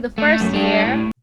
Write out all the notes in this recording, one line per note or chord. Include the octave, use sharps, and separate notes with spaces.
A3
F#2
G3 D4
A2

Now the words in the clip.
the first year